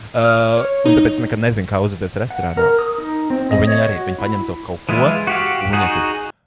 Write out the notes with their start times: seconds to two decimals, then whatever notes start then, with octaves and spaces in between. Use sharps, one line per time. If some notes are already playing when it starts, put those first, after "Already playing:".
0.24 F6
0.57 C#5
0.85 D#4
2.31 F#5
2.57 A#4
2.79 D#6
2.98 D#4
3.30 C4
3.51 D#5
3.67 C#5
3.89 F#4
4.19 E4
4.89 E3 G#3 E4 F4
5.27 F#4 G4 F5
5.73 D#4 F#4 G#4 F#5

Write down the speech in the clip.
Uh, un tāpēc nekad nezinu, kā uzvesties restorānā. Un viņa arī, viņa paņem to kaut ko, un viņa tur